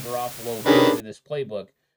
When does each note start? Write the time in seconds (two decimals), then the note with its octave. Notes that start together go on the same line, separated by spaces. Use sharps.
0.66 C3 D#3 C#4 D4 G#4 A#4 B4